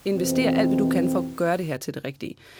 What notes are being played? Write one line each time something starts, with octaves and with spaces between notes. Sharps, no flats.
F2 B2 E3 C4